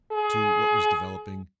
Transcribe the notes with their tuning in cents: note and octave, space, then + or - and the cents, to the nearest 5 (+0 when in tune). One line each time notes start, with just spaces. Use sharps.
G#4 +30